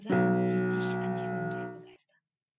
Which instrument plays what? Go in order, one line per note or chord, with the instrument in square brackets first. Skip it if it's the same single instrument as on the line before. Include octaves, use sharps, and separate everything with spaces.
[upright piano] B1 F#3